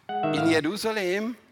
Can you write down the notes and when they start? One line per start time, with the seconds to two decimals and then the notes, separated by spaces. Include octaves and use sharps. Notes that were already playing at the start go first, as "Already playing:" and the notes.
0.09 G#3 F#5
0.23 D#3 E5
0.38 A2 F5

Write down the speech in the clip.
in Jerusalem